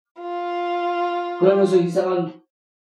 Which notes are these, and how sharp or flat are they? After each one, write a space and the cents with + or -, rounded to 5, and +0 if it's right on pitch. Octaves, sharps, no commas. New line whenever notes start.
F4 +5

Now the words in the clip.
그러면서 이상한